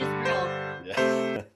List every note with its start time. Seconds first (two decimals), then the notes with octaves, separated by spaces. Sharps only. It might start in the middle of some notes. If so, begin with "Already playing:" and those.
Already playing: G2 D3 G3
0.25 C5
0.97 C3 A3 C5